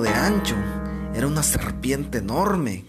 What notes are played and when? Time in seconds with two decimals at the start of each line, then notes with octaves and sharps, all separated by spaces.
0.06 C2 D#3 E3 G3 G#3 A4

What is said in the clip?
de ancho. Era una serpiente enorme